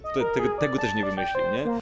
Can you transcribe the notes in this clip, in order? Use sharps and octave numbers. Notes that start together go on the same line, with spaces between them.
D#5
A#4
G#4
D5
A5
D5
G5
C5
A#3